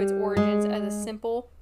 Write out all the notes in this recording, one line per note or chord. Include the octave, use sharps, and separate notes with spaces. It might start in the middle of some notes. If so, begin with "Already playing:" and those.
Already playing: G3
G#3